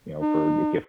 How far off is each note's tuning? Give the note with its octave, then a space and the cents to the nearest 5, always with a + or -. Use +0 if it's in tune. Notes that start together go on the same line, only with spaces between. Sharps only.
D#4 -40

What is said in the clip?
you know, for gift